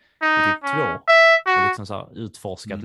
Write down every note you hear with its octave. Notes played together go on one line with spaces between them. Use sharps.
D#4
C#4
E5
F#4